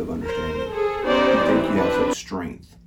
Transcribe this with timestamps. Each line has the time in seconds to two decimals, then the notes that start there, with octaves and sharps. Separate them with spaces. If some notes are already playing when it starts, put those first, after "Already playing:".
0.24 A#4 C5
0.68 G#4 A4
1.04 B3 C#4 D#4 G4 C5 D5
1.45 E3 C4
1.77 C4 D4 B4